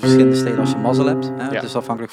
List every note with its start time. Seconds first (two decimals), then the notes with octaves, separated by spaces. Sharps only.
0.03 C3
0.58 C#3
0.86 C3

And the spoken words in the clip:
verschillende steden als je mazzel hebt. Hè? Ja. Het is afhankelijk